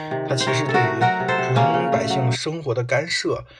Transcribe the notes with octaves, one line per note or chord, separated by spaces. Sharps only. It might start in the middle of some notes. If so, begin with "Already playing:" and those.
Already playing: D#3
C3
C3
C5
C3 A#4 C#5
C3 A4
F#4 A#4
A3
F#3 F#4 A#4
C3
A4 C5
C3
C#3 A#3 C#4
C#3
A3
F#3